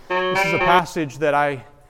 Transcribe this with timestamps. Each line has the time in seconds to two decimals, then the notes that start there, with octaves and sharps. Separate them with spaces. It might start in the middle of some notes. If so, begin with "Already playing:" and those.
0.10 F#3
0.35 G3
0.61 F#3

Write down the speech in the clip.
This is a passage that I